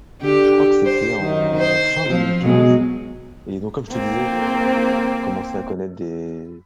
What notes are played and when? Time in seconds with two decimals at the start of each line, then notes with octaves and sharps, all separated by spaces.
0.22 D3 G4
0.85 C5
1.20 D#3
1.57 C5
2.08 F3 C4
2.42 B2 F#3 G#3
3.92 A#3 C4